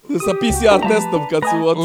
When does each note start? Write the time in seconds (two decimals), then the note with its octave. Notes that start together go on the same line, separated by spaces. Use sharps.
0.20 G4 D#6
0.50 C#2 F#4
0.71 D4 F#4 A#4
0.83 F3 G3 A3 B4 A5 A#5
1.16 D4
1.42 A3 B4 D#5 G#5 A#5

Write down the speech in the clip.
Sa PCR testom kad su otišli...